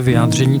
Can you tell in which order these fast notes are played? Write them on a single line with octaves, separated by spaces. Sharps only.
C3 A#3 D#4 E3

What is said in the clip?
vyjádření